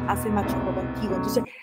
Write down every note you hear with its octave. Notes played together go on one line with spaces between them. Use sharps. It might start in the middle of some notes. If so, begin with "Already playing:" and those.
Already playing: F1 E2 B2
C2 B2 G#3 C4 E4
B2 F#3 A3 C#4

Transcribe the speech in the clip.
hace macho no contigo. Entonces,